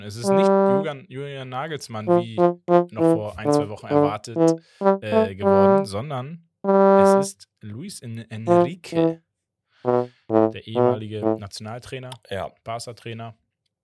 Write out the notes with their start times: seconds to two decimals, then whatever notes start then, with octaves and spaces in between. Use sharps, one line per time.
0.24 G3
2.08 F3
2.38 F3
2.69 F3
2.99 E3
3.45 D3
3.90 D3
4.36 E3
4.82 G3
5.12 A3
5.43 G3
6.65 G3
8.48 F3
8.93 E3
9.85 B2
10.31 A2
10.76 B2
11.22 A2